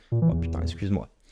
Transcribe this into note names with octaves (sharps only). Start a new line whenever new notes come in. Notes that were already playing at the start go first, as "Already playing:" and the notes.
A#2
E3
E2